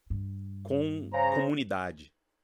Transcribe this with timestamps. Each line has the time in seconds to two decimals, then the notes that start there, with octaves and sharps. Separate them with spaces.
0.10 G2
1.13 C#3 C5 A#5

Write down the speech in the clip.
com comunidade,